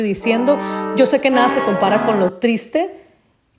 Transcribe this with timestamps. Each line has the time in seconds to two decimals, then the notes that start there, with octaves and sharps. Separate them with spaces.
0.21 G3 D#4 A4
1.31 D#2 C3 C#4
1.82 D2 G#3 A3 B3 G#4